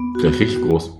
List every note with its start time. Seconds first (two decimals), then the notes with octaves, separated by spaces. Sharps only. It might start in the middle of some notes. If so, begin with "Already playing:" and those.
Already playing: B3
0.15 F#4